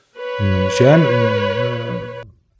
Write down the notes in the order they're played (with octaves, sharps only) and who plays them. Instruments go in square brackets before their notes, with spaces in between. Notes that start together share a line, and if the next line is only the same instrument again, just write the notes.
[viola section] B4 C#5